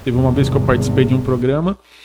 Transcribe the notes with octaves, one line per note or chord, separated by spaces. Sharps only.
G#1 E2 G2 C3 G#3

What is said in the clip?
Teve uma vez que eu participei de um programa